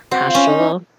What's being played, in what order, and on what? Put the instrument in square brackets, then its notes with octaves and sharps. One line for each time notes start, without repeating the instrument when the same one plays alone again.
[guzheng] C4 [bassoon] F#4
[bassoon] F4
[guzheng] C#4
[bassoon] D#4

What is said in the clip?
他说。